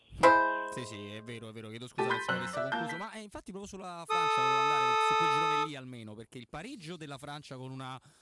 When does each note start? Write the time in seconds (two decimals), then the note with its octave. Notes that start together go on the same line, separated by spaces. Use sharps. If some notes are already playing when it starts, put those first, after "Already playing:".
0.23 G#3 E4 C5
1.98 A3 G4 A5 A6 D#7
2.10 B5 C6 G6 B6
2.28 F#2 C5 E6 F#6 F#7
2.53 D5 E5
2.72 A#3 A5 G6
2.89 B6
4.10 A4 D#6